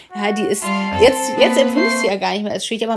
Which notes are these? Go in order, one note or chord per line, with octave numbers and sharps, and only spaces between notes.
F#4
G3 F4 F5 A5
C4 A4
A#3 B3 B4
A3 C5 C7